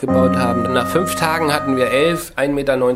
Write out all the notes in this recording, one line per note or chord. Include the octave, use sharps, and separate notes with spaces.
F#2 C4 D#5